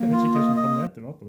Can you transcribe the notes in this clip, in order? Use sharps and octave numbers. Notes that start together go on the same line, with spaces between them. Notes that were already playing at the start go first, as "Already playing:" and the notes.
Already playing: A#3
F4
D#5
D#5